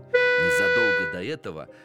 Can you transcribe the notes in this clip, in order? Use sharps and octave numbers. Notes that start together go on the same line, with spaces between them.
B4